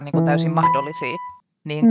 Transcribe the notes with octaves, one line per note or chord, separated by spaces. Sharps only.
E3
B5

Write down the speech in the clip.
niin kuin täysin mahdollisia niin